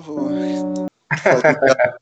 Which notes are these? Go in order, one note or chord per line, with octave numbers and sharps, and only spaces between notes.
F#3 D4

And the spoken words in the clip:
Vou...